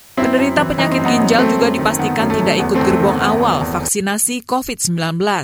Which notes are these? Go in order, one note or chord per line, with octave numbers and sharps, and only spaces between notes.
F#2 C4 E4
F#2
E3
E3 D#4
C4
F#2
B3 D#4
F#2
F#2 A3 C4
F#2
D#3
D#3 B3
F#2
A3
F#2
E2 B3
A3 C4
E2
A3
D#3
B3
D#3 B3
E2
E2